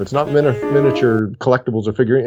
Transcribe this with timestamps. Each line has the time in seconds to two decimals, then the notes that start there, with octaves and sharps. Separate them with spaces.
0.14 G3
0.27 G#3
0.40 G#3
0.62 D4
0.72 D#4
0.83 E4
0.94 F4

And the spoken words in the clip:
It's not mini- miniature collectibles or figurine.